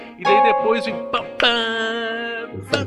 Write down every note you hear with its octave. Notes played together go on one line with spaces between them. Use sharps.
C5 C#5 G#5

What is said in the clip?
E daí depois vem. pam.